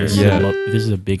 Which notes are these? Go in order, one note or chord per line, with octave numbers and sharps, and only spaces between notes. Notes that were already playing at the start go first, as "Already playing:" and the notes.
G#3
C#4
G4
D4
G4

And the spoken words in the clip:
This, Yeah. a mo- this is a big